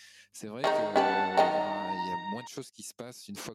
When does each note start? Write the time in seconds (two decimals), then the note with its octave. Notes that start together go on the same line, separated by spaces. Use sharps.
0.64 D#3 G#3 D#4
0.96 C#4 G4 B4 F#5 A5
1.37 D#3 D#5 G5 A#5